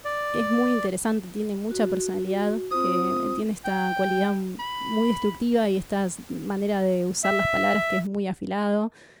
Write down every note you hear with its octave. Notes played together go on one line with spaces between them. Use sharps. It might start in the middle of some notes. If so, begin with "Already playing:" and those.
D5
F#4
C4 F4 C5 D#6
G5
B5
E5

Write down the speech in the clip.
es muy interesante, tiene mucha personalidad, eh, él tiene esta cualidad muy destructiva y esta manera de usar las palabras que es muy afilado.